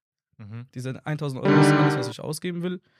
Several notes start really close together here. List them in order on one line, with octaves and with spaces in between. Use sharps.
G3 D3 D#3